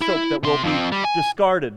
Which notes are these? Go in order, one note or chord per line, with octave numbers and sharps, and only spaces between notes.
E4
C3 C6
F2 C4
G3
G#5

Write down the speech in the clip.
soap that will be discarded.